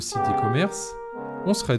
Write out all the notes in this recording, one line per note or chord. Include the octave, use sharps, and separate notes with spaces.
C#3 G#3 B3 G4
A#4
C#3 G#3 B3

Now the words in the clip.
sites e-commerce, on serait